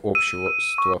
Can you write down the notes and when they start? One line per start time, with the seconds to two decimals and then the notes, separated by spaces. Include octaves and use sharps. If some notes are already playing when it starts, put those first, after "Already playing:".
0.15 E6 D#7
0.46 E6
0.78 C#6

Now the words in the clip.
общества